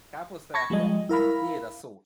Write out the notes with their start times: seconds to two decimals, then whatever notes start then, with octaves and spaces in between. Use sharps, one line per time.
0.54 A5 B5 C#6 G#6 A#6
0.70 F3 G3 G#3 D#5
1.09 E4 A#4 F5 B5